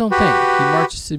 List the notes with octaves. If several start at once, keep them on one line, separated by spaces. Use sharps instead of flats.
F#4 G4 B4